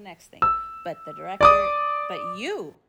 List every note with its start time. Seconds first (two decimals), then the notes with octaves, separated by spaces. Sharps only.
0.42 E6
1.41 D5 D6 D#6